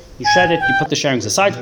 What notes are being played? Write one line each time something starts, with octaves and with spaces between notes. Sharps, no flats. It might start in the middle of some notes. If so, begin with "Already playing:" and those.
G#5
G5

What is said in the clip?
you shed it, you put the sharings aside.